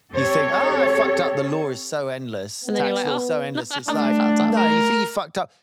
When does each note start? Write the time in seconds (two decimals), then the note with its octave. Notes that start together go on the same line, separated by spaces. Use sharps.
0.12 C4 G4 A4 C#5
2.63 B3
3.87 G3 A3 D4
4.57 A#4